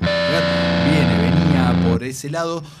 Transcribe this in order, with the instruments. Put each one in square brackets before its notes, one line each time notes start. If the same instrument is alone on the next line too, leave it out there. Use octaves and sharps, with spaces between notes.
[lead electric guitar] F2 D5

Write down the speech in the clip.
y la mujer, viene, venía por ese lado.